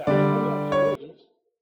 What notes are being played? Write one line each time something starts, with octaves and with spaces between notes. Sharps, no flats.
D3 G3 D5
C#5